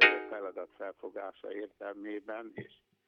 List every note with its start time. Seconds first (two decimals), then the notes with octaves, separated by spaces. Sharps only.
0.01 D#4 F#4 G#4 A#4 D#5